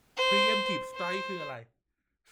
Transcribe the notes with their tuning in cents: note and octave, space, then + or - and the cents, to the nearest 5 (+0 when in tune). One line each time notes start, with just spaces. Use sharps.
C5 -10
C5 +5